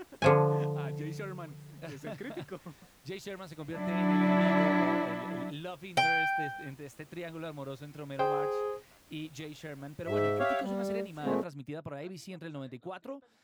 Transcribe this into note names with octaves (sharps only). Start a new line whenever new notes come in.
D3 F3 G#5
F#3 D4 E4
G5
G#4 C5 G5
G#2 E5
G4 C#5 E5 F5
G3
A#2 G#3 A3 C4